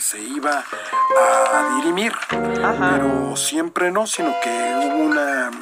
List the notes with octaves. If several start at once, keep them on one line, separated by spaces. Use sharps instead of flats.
D#5
C6
C5
C5
D4
D#2 F#3 A#3 B3 D#4 F5
C#3 C#4
B4 F5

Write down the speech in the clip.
se iba a dirimir. Pero siempre no, sino que hubo una,